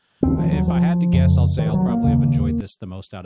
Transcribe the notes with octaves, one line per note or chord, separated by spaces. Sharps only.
D#2 C#3 C4
F3
F#3
F3
F2 C#3
D#3
F#3
A#3
D#2 C#3